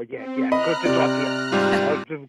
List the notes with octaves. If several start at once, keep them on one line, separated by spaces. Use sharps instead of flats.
C4
D#5 A#5 B5 F6 F#6
C3 D5
G#2 G3 F4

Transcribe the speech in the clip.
yeah, yeah. Good to talk to you. I'm